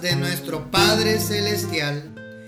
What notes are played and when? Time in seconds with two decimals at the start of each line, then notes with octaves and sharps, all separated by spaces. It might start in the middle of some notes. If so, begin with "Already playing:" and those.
0.11 C#3
0.77 G#2 E3 G3 F4